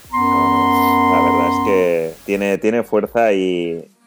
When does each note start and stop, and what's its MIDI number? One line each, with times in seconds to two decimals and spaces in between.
0.12 1.88 42
0.12 1.88 59
0.12 1.88 82
0.12 1.88 84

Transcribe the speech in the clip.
No, no. La verdad es que tiene, tiene fuerza y,